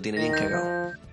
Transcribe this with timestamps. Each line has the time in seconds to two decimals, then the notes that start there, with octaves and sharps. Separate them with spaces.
0.16 D#3 A#6
0.33 G6
0.51 F3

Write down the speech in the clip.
tiene bien cagado.